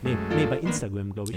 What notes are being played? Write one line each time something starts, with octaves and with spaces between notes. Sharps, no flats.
F#2 G#3 A3
F4 A4 D5
D#3 A#3 B3 D4 C6